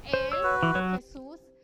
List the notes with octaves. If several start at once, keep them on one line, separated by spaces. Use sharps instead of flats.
C5
C#5 E6
F#4 B4
E3
F#3 C#5